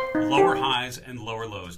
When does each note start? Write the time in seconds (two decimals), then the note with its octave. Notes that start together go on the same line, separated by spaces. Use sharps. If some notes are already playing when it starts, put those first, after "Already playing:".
Already playing: C5 C6
0.15 D#4
0.38 G4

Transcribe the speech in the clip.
lower highs and lower lows.